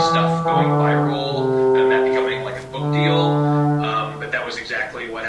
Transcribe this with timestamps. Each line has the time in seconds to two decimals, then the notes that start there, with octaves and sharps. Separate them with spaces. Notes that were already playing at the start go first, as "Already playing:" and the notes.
Already playing: E3
0.45 E3
0.53 D3
1.27 C3
2.73 D3